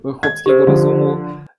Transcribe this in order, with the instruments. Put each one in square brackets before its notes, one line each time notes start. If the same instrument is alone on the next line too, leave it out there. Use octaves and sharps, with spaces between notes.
[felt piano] G#6
[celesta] G4 C5
[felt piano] D3 F3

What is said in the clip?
chłopskiego rozumu,